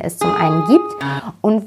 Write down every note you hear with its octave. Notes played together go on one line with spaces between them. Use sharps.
G#4
C#3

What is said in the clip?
es zum einen gibt und